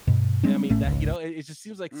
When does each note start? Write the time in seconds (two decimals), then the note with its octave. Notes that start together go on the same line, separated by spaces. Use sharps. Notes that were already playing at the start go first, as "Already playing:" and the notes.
0.07 G2 B2
0.43 G3 G#3 C4 D4
0.69 A1 A2 A3 C#4
0.84 G#1 C#2